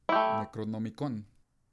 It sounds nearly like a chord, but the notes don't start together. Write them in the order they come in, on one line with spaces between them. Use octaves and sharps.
E4 G4 A3